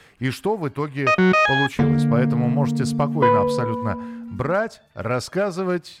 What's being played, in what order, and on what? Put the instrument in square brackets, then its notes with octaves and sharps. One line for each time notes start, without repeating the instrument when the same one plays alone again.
[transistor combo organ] D#5
F#3
D#5
G#5
[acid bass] D3 [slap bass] A#3
[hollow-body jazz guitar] B4